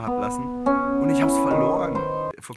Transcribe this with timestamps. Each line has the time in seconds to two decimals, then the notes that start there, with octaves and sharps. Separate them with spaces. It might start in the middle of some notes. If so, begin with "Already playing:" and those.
0.07 B3
0.66 C#4
1.22 E4
1.51 D#3
1.95 C5